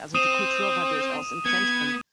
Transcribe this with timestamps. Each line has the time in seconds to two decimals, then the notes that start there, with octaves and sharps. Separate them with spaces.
0.15 C4 D#6 D#7 E7
1.46 B3 G#6